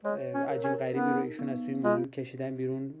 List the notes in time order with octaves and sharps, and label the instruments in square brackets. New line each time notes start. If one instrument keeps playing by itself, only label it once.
[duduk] G#3 [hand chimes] C#5
[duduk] C#4
[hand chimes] A#4
[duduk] C#4
[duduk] B3 [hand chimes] D#4
[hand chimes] B3
[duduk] G#3 [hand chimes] F4